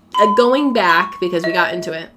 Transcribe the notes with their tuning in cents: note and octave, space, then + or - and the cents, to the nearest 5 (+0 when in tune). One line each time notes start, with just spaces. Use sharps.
B5 +45
C#6 -5
E5 -45